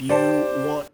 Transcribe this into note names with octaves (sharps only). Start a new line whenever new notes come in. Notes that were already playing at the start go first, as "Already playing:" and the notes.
G4 C5 D5 A5